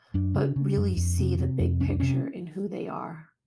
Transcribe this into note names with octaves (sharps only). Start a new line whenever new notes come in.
F#2 D4
C#3
C#3
F#2
F2
C3
C3
F2
C2 C#4
D4
C3 C#4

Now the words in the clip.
but really see the big picture in who they are,